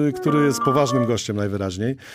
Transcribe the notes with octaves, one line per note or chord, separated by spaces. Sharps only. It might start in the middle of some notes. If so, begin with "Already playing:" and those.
F#4
A#3 E4 C#5 D6
C6 D6
D5 C#6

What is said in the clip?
który jest poważnym gościem najwyraźniej.